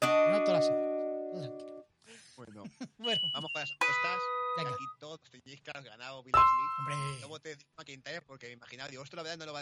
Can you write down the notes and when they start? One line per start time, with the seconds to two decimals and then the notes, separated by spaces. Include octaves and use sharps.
0.02 D4 F#4 D#5
3.03 F#7
3.48 F7
3.81 B4 D#6
6.34 C6 E6